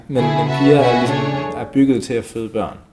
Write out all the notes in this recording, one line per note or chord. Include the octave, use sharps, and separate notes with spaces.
D3 A3 E4 G#4
C#3 F#4 B4 E5 A5
B2 F#4 B4 E5 G#5
C#3 A3 D4 G#4 C#5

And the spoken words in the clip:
Men, men piger er ligesom er bygget til at føde børn.